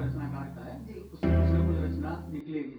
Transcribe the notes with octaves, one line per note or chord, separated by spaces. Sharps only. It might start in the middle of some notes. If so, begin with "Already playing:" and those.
Already playing: D2 C3 F3
E2 E3 G3 C4 E4